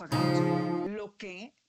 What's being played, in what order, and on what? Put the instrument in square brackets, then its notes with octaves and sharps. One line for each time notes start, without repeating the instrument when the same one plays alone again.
[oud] C#3 [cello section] F3 [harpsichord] D#4